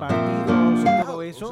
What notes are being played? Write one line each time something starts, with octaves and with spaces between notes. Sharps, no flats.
A#2 F3 C4 E5
D2 C3 F3 A#3 D4
E3 G3 F5